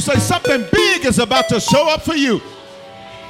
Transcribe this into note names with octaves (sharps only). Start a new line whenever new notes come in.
G#2
B4
F4
E5
A#5